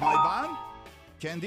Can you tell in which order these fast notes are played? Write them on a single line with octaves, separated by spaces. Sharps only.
G5 A#5 A5 D#6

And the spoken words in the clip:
hayvan kendi